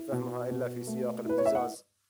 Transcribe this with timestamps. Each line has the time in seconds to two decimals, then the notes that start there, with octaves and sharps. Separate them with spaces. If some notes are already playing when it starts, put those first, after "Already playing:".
Already playing: E4
0.12 B2
0.50 B2
0.87 A3
1.25 E4 B4
1.38 C#5
1.46 E5
1.55 F#5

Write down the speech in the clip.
فهمها إلا في سياق الابتزاز